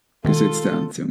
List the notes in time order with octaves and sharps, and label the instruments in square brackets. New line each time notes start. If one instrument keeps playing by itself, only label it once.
[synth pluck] B2 D#3 G#3 [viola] F4 A4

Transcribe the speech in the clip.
Gesetz der Anziehung.